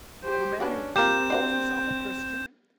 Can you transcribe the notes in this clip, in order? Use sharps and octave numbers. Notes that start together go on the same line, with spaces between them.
G4 C5
C#4 D4 F#4 G4 B4
A#3 C4 F4 G4 A#4 G6 E7
D4 F#4 C5